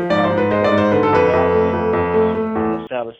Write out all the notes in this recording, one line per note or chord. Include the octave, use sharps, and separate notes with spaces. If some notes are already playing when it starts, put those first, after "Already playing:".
Already playing: F3
G#2 D5
C5
G#2
B4
G#3 C5
D5
G#2
C5
D3 B4
A4
F2 B4
F2
A3
F2
F2
A3
A3
E2